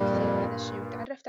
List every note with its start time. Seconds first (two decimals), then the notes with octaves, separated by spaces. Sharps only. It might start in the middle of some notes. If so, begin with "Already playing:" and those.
Already playing: G2 A#2 G3
0.09 F2